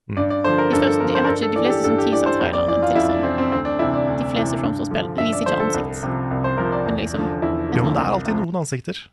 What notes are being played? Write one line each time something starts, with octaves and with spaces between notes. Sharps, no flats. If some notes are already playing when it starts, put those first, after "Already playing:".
G2 D5
D5
D3 F3 C5
A#4
G2 A4
A4
D3 F3 A#4
C5
A#4
G2 A4
A4
E3 D5
G4
A4
G2 A4
G4
E3 D5
C5
F2 C5
D5
E3 D5
F4
F2 E4
D4
E3 C4
C4
D2 C4
D4
C3 E3 E4
D5
D2
C3 E3
G2
D3 F3
G2 E5
D5
D3 F3 C5
A4
C2
C3 F3
C2
C5
C3 F3 A#4
D5
E2
D3 F3
E2 E4
D3 F3
C2
C3 F3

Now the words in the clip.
Mm. De, første, de har ikke de fleste sånn teaser-trailerne til sånn De fleste Fromsor-spill viser ikke ansikt. Men liksom Jo, men det er alltid noen ansikter.